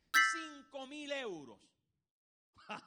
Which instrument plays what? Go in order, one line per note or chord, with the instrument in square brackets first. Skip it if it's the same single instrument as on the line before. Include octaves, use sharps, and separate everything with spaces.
[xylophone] E6 G6 A6 B6 C7 F#7